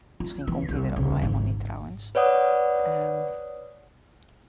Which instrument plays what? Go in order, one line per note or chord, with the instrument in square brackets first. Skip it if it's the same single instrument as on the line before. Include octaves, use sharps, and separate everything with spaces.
[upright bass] F4
E2 E3
C2
D#1 C#3
D#1 G#1
[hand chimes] B4 C#5 D5 F#5 D#6